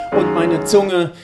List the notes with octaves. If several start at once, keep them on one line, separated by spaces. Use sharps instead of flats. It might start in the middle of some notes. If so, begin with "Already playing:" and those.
Already playing: F5
F#2 D#3 G#3 C#4